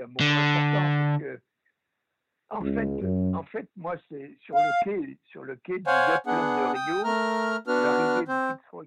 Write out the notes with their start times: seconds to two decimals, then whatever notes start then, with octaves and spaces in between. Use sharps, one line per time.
0.21 D3
2.61 C#2
3.01 F#2
4.55 F5
5.87 C5 C#5 F5 F#5 G#5
6.27 B3 D4 G#4 F#5
6.74 G5 D#6
7.04 A3 A#4 A#5 F6
7.67 B3 D4 F#4 B4 F6
8.28 C4 C5